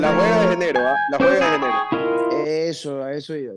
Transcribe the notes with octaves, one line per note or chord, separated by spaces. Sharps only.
F3 A3 F4 A#4 C#5
G#5 G6
C#4 C5 D6 G6
D#4 E4 G#4
G#4 G5 C#6
E4 F4 A#4 D#5